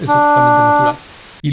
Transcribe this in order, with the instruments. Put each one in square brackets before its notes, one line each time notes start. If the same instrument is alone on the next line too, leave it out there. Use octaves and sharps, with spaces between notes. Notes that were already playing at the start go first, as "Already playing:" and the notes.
[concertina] D4